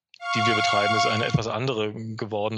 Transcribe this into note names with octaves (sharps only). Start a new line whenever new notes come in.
F5 C#6